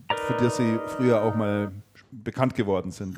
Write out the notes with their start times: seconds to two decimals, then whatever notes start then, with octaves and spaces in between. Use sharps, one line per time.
0.10 D#4 A#4 B4 D5 A#5